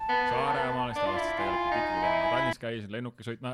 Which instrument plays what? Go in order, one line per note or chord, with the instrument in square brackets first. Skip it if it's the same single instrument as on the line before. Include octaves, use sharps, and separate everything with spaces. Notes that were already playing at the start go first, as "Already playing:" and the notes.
Already playing: [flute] A5
[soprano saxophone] B3
A#3
C4
B3
D4
F4
E4
[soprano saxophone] F4 [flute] G#5
[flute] G5
G#5
[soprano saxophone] D#4
E4
E4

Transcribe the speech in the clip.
Saaremaale, siis ta avastas tegelikult ikkagi tal on vaja Tallinnas käia, siis lennukis sõit, no